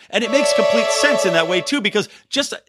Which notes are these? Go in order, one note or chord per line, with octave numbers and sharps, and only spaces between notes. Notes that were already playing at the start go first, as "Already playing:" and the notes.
A4 C#5 D5 E5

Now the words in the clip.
And it makes complete sense in that way too, because just,